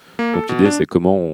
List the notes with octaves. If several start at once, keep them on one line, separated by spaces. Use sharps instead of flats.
A#3
A4
B2
D4